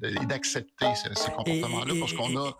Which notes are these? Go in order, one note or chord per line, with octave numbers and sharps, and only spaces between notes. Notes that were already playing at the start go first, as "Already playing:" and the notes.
C#4 D4
G#3 D#5 G#5
D#3 A3